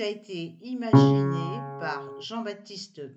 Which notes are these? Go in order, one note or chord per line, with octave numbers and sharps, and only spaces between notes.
C#3